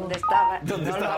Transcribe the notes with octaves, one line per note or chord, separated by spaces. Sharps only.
D#6
A5
A#5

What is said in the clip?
¿Dónde estaba? ¿Dónde no estaba?